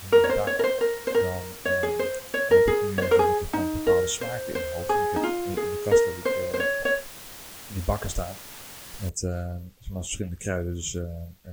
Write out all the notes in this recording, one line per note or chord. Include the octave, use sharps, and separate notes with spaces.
A#4
C#5
C5
C#5
A#4
C5
A#4
C5
A#4
C#5
G#4
C5
C#5
A#4
G#4
C#5
C5
A#4
G#4
D#4
A#4
C5
C5
G#4
D#4
F4
G#4
A#4
C5
C5
C#5
C#5